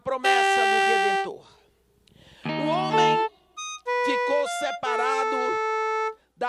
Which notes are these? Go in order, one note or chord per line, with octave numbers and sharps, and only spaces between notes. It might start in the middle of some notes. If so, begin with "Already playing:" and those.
G4
D#2 D#4
A4
D#6
B4
F5
A4